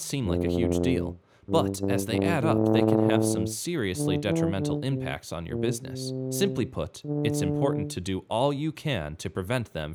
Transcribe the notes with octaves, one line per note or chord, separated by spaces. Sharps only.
F2
G2
G2
G2
A2
D3
E3
D3
C3
A#2
C3
D3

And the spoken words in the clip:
seem like a huge deal, but as they add up, they can have some seriously detrimental impacts on your business. Simply put, it's important to do all you can to prevent them